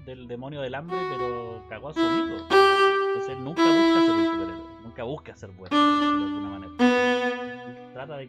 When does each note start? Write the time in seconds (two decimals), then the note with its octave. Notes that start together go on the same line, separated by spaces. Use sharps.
0.90 F#4
1.97 E4
2.50 G4
3.57 E4
5.72 D4
6.80 B3